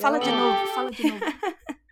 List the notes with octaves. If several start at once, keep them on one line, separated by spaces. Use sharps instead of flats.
G4 A4 F#7 G7